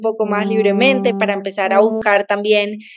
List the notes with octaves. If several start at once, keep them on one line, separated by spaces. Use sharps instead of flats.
G3
A3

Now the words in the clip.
poco más libremente, para empezar a buscar también